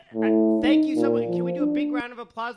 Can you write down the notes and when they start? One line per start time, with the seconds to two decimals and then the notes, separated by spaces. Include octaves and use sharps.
0.14 A2
0.61 D#4
0.95 A#2
1.27 F3
1.58 D4